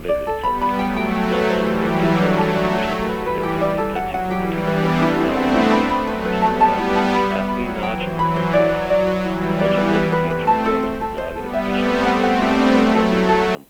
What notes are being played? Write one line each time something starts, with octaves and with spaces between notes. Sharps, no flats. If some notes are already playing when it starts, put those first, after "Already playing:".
D5
A4
G3 B3 B5
B5
F#3 A3 G5
G5
G5
B4
E3 G3 C5
C5
F#3 G4
E4
F#3 A3 D4
A4
F#3 A3 D4
F#4
G4
B4
E3 G3 B4
G4
D5
A4
F#3 F#5
F#5
E3 G3 G4
E4
B3 D4 B4
B4
A3 C4 E4
E4
B3 D4 F#5
E4
B5
B5
F#3 A3 B4
B4
G3 B3 A5
A5
E4
A5
B5
E5
F#3 B5
F#4
E3 G5
C5
F#3 B5
C5
F#3 D5
B4
D5
B4
E3 G3 E4
E4
G3 B3 D5
B4
B4
B4
A3 C4 B4
A5
A4
C5
A4
C5
G3 B3 A4
E5
A3 C4 E5
E5
A3 C4 F#5
F#5
G3 B3 G4
D4
F#3 A3 C5
A4
E4
A4